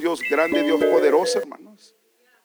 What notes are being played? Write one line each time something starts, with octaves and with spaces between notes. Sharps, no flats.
B6 C7 E7
D4 D5 G7
F#4 A4 A#4 D5 D#5
C5
B4